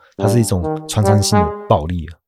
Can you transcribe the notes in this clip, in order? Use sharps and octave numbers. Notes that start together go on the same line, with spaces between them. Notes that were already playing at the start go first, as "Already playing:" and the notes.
G2
D#3
G3
G#3